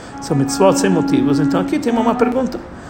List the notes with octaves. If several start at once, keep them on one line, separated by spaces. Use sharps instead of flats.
C#4
B3
C#4
C#4
B3
B3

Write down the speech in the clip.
são mitzvot sem motivos, então aqui tem uma pergunta.